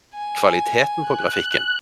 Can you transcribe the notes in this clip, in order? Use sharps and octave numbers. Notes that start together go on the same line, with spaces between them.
G#5
F#6